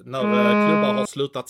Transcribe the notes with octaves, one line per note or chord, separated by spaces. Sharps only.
G#3